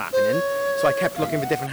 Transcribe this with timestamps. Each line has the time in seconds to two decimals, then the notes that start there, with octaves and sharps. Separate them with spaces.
0.13 C5
0.33 C#5
1.16 F5
1.30 E5
1.43 F#5